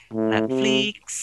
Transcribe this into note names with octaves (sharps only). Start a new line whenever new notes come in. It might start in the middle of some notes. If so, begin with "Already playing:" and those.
A2
C3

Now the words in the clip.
Netflix.